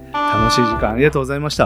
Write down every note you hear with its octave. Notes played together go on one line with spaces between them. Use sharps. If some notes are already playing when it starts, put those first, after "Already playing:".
D4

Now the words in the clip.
楽しい時間ありがとうございました。